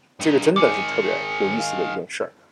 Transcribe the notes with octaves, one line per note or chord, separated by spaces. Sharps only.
G2 D#4
D#3 G#4 D6 C#7
F5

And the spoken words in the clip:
这个真的是特别有意思的一件事儿